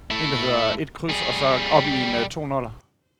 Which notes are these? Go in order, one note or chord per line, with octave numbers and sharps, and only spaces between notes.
A3 E4
G3 G#4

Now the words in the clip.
en, der hedder et kryds, og så op i en øh, 2 0